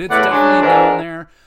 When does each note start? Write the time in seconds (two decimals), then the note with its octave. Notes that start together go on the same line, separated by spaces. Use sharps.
0.10 E2 A2 A3 D5 F#5
0.30 F#3 G#3 C#4 D4
0.61 F2 G#2 E3 D4 A#4 D5